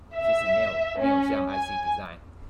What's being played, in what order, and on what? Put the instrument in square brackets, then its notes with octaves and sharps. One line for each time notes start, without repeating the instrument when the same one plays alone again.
[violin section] E5
C#4
G#5